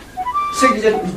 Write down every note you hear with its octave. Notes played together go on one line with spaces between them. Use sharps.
F#5
B5
D6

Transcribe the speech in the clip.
서기전